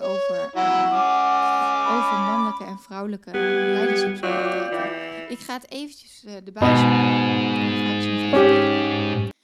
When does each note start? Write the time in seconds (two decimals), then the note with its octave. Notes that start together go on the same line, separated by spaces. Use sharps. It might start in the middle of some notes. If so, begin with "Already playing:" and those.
0.01 C#5
0.56 F#3 E4 F#5
0.93 C#4 D6
1.85 B5
3.34 G3 B3 G4 G#6
4.23 F#3 F4 D5 G5
4.72 E3
6.62 G#2 B2
8.33 C#4 G4